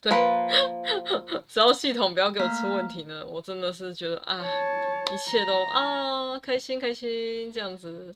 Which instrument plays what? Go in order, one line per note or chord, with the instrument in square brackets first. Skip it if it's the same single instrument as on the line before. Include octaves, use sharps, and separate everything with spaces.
[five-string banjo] F3 A#3 B4
[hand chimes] A3 A#3 F5 A#5 F6 B6
[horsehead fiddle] C#5 A5
A#5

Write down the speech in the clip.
对，只要系统不要给我出问题呢，我真的是觉得啊，一切都啊开心开心这样子。